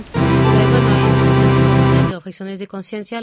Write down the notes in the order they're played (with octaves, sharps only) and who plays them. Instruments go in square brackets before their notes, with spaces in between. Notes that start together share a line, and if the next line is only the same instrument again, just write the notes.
[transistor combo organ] E2 C3 E3 G3 A#4
B4
A4
B4
A#4
B4
G#4
A4
A#4